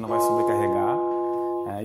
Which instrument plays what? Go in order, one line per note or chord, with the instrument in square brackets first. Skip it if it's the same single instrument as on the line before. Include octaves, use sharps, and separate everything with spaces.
[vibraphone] F4 B4 D#5 G#5 C6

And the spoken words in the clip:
não vai sobrecarregar. É,